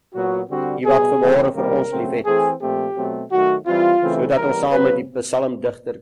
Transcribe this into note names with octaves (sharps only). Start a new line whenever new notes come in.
A#2 F#3 B3 F#4
D3 G3 C4 F#4
B2 G3 B3 G#4
C#3 E3 A3 C4
C3 D#3 G3 A#3 A#4
C#3 F#3 A3 C4
E3 A3 C4 G#4
A#2 F3 A3 C4 G4
B2 F#3 A3 C4
D#3 F#3 A3 F#4
E3 G3 C4 F4
C#3 E3 A3 C4
E3 G3 B3 A#4
C#3 F#3 B3 B4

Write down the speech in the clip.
U wat vanmôre vir ons liefhet. Sodat ons saam met die psalmdigter